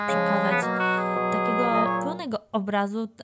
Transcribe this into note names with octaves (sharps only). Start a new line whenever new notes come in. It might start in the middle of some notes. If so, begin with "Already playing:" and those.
Already playing: G#3
C#3 F3
B3
B2 F#3 A#3
F#4
G#4
B2 F#3
A#2 F#3 D#5
C#5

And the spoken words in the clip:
przekazać takiego pełnego obrazu,